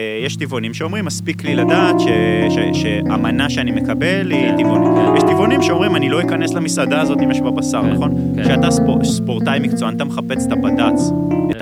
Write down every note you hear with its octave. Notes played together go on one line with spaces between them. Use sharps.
A2 E3
G#2 F3
A#2 F3 D4 E4
D#4 F4
E4 F#4
D#4 F4
F#2 C#3 F3
C#4 D#4
F2 D3 F3
B3 C#4
E2 B2
C4 D4
A#2 F3
D4 E4
D4 E4
D#4
A#2 F3 D4 E4
D#4 F4
E4 F#4
E4 F#4
F#4 G#4
F4 G4
G2 D#3 E4 F#4
D#4 F4
E4 F#4
A#2 F3
C#4 D#4
A2 F3
C4 D4
C#4 D#4
F#2 D#3 C4 D4
E2 C3 F3 B3 C#4
E2 C#3 E3 A#3 C4
A#3 C4
A#3
A3
A#2 F3
A#3
A3 B3
A2 F3 A#3
E2 B2 A#3 C4
B3 C#4
C4 D4
D4 E4
F2 C#3 F3
D#4 F4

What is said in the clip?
יש טבעונים שאומרים, מספיק לי לדעת ש- ש- שהמנה שאני מקבל היא כן, טבעונית. כן. יש טבעונים שאומרים, אני לא אכנס למסעדה הזאת אם יש בה בשר, כן, נכון? כן. כשאתה ספור- ספורטאי מקצוען, אתה מחפש את הבד"ץ, את.